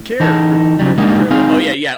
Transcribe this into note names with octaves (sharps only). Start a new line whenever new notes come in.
E3 D#4 A4
C#3 F#3 G3
G3 G#3 A#3 D4 D#4
C4 D#4 G#4 F5